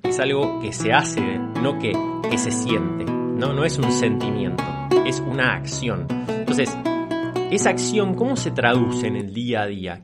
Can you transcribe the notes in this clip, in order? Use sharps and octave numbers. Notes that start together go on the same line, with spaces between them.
B1 F#4
B1 E4
E3
A2 B3
E3 C#4
B1 E4
A3
A2 B3
E3
B2
C#2
B2 B3
C#2 B3
C#2 C#4
F#4
C#2 E4
C#2
C#2
B1 B3
A3
B1 B3
C#4
B1 E4
E4
B1
F#4
B2
B1
B1
B2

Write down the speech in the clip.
Es algo que se hace, no que, que se siente, ¿no? No es un sentimiento, es una acción. Entonces, esa acción, ¿cómo se traduce en el día a día?